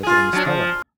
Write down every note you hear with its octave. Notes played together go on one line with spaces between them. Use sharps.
F4 G#4
F#3 D4
F3